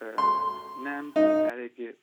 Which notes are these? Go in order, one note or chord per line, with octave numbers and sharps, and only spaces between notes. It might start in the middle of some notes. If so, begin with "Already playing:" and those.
C6
D#4